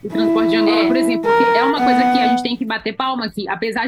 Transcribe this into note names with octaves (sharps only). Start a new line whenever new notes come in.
E4
A#4
B3 F#5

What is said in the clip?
O transporte de Angola, É. por exemplo, porque é uma coisa que a gente tem que bater palma aqui, apesar